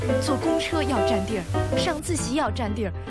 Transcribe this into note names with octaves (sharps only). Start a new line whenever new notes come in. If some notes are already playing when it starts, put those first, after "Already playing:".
A3 C4
D#4 F#4
E4 G4
G4
E4 G4
D#4 F#4
C4 E4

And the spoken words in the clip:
坐公车要占地儿，上自习要占地儿，